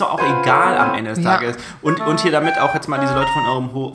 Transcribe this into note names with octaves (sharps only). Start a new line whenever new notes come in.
B4 C5 F#5 G#5
F4
A4 C#5 F5 F#5
B3
C4 G#5 E6
C#5
A3
G5
C#4
A#5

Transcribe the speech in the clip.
doch auch egal am Ende des Ja. Tages. Und, und hier damit auch jetzt mal diese Leute von, eurem,